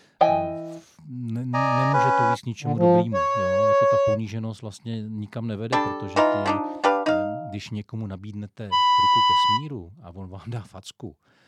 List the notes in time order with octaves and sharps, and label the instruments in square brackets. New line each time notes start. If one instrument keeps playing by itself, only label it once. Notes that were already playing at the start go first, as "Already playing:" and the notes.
[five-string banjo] E3 D#5 G5 G#5
[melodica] D5 D#5 G#5 A#5
C#4 B4
[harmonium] D3
F3
C#5
[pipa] G3 D4 A4
E3 D#4 F4 A#5
F3 D4 D#4
D4 G4 B4 F5
D#4 F5
[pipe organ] B5